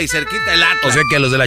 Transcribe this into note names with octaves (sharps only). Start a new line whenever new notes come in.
B4
A4
D6
D#6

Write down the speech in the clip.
y cerquita el Atlas. O sea que a los de la